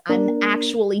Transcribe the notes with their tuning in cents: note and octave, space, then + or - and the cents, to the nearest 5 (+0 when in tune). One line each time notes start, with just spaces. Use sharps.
A#3 +40 D4 +0 A#4 +0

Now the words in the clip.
I'm actually